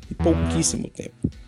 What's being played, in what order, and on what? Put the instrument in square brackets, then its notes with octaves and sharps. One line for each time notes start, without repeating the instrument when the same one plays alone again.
[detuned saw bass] E2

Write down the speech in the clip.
e pouquíssimo tempo.